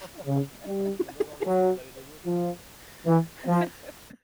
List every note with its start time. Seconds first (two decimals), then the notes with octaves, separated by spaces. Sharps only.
0.26 C#3
0.67 G3
1.46 F#3
2.26 F3
3.06 E3
3.47 F3